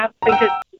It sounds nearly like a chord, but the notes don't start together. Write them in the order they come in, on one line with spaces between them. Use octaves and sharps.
A#5 F#5 E6 G5